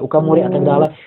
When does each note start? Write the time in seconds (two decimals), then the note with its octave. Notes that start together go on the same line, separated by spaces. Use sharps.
0.17 C3 D#3 F#3